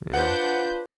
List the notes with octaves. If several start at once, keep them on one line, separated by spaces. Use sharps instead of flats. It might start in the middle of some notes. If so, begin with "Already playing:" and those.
D4 F4 B4 C5 F#5 G6